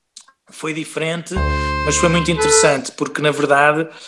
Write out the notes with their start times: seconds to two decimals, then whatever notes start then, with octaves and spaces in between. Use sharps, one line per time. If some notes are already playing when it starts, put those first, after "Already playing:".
1.36 D2 C5
2.38 A4 B4